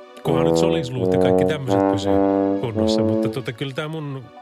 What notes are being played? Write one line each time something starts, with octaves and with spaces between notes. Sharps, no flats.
E2
F#2
G2
G2
A2